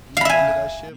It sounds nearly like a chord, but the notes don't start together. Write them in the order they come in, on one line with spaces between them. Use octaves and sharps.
F5 B5 E5 G#5